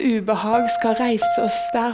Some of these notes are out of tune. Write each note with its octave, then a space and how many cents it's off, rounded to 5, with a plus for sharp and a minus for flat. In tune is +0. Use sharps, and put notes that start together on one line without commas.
F5 -5
F5 -10